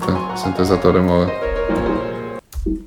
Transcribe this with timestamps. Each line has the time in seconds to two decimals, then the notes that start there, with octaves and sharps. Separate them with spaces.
0.01 G#1 G#2 F#3 A#5 C#6
0.15 G#5 C6
0.29 F#5 A#5
0.43 F5 G#5
0.57 D#5 F#5
0.72 C#5 F5
0.86 C#5 F5
1.28 C5 D#5
1.42 A#4 C#5
1.56 A#4 C#5
1.69 C2 A#2 F3 A#3 C5
1.77 C#5
1.86 G#4 C5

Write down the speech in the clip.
te syntezatory małe.